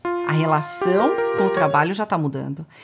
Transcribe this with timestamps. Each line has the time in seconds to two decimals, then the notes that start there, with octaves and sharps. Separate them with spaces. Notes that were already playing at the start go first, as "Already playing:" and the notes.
0.05 F4
0.81 G4
1.00 A#4
1.18 A#4
1.38 A#4
1.57 C#5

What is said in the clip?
A relação com o trabalho já está mudando.